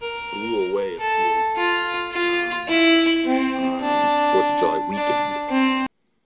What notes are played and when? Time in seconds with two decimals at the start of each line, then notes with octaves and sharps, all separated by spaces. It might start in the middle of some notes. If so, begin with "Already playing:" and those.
Already playing: A#4
1.00 A4
1.57 F4
2.13 F4
2.69 E4
3.25 C4
3.81 D4
4.94 D4
5.49 C4